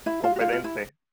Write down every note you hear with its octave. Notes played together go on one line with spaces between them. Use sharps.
E4
F4
F#4
F4
F4
E4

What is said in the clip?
competente.